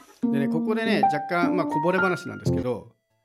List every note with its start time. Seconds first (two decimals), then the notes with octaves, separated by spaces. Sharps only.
0.23 A#3
0.86 G#3
1.03 G5
1.43 D4
1.71 A#5
1.98 F6
2.46 F2